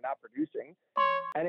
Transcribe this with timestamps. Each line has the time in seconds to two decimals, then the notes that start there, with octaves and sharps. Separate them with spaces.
0.97 C#5 C6 C#6